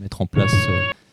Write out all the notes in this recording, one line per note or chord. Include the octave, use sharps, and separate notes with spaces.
G#2 C#5
F#2